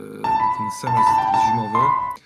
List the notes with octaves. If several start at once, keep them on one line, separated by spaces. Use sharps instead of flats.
A5
B5
A5
B5
A5
G5
A5
C6
B5